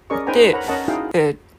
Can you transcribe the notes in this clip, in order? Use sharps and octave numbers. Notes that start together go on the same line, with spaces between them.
C#4 G#4 A#4 D5 D#5 C#6
D#4 B4 C5 G5 G#5 A#5
A#4 B4 C#5 F#5 A#5
C#4 A#4 C#5 D#5 F#5 A5
D#4 E4 F#4 G#4 F5 G5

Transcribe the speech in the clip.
で、えー